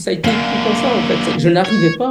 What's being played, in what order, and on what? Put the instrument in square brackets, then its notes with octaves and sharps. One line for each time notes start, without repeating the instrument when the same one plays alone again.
[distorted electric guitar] F#2 D3 [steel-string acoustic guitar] A#3 F5
[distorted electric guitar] C#5